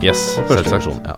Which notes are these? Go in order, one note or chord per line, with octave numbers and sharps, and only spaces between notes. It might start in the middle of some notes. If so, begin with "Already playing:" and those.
Already playing: A2
F#3 B4
B4
D4 A#4
A2 A#4